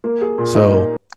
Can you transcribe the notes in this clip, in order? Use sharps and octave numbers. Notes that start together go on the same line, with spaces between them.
A#3
G#4
A#2
D#4
A#3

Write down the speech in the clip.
So,